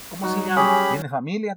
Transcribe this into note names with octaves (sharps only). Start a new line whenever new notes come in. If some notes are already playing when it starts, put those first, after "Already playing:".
F#3 G3 D#4 F#4
C#4 G4 G#4 G#5 B5 D#6 F6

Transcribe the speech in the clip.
¿Cómo se llama? ¿Tiene familia?